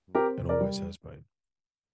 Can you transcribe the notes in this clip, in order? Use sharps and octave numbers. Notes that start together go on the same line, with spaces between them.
C4 G4 A#4
C3
A#4 D5
G3